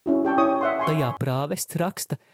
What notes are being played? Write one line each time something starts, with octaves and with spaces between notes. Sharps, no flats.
C#4 E4 F#4
G4 G5 A5 C#6
E4 C#5 C#6 D#6
E5 F#5 C6
G#5 C6 C#6